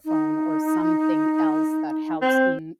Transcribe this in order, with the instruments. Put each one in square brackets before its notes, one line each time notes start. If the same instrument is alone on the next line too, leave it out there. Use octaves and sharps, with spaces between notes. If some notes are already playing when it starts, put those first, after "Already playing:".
[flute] D#4
[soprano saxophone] C4